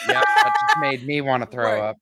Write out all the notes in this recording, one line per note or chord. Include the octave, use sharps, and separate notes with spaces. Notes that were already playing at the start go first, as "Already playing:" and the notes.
Already playing: B6
G#5 D6 G6